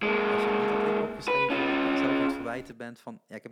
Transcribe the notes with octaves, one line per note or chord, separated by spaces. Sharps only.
G#3 A#3
B4
C#4 F4